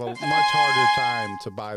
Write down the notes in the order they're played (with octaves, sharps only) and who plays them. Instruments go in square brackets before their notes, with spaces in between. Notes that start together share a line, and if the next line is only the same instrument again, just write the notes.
[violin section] G#5 C6